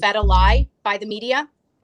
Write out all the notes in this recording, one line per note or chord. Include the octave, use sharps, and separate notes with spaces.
A#1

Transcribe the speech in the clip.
fed a lie by the media.